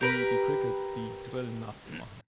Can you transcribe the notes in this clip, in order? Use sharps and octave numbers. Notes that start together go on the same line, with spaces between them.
G4 A#4 B4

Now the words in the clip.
die, die Crickets, die Grillen nachzumachen.